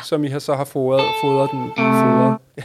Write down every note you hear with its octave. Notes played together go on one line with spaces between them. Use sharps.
A4
C3 A3